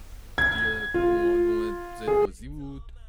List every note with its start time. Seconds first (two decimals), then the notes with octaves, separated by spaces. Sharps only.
0.38 G#6
0.94 F4
2.08 G#4